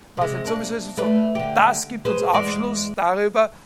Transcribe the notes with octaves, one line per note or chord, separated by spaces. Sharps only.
C3 G#3
A#3 D4
A3 D4 B4
D3 G4
G#4 B4 C5
E2 G#3 D5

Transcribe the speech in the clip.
was ein sowieso ist und so. Und das gibt uns Aufschluss darüber,